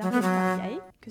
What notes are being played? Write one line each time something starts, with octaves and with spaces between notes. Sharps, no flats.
F#3
B3
F#3